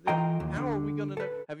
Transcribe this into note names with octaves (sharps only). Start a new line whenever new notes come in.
E3 F4 A4 D#5 G5 A#5
D#2
D3
A4 B4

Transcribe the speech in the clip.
this How are we going to know? Have